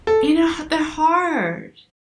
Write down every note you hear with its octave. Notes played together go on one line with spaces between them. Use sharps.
A4